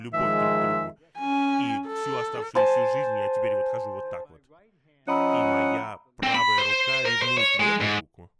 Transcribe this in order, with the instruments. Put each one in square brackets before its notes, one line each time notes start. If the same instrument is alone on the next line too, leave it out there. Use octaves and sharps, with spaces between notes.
[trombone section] D#3 F3 G#3 [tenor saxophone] E5
[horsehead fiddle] C#4 G#5
A4
[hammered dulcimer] C5 G#5 A5
[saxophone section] F3 F#5 [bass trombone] C#4 [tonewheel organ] D#5 [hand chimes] A#5 B5 E6
[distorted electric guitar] C4
B5
C5
A#4
C5
C#5
G#3
G#2